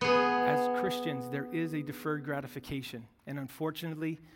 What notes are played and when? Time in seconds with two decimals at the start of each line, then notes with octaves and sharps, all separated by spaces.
0.01 B3 G#4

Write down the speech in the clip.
As Christians, there is a deferred gratification, and unfortunately,